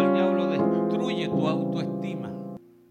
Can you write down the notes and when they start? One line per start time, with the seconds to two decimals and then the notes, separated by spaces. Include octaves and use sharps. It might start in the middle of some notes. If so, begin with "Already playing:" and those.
Already playing: G3 C#4 F4
0.59 E3 G#3 C4 F4
1.31 C#3 E3 G3 C4